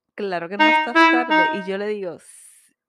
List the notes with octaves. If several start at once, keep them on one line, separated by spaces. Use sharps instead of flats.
D#4
E4
D#4